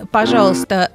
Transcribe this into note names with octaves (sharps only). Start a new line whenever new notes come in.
C2 C3 F3 A#4